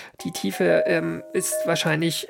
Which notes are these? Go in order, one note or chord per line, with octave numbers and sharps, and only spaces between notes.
F#4 G5
A4 G5
C5 F#5
A4 D#5
E4
E4
C5
G4
C5 D#5
A4
C5
C5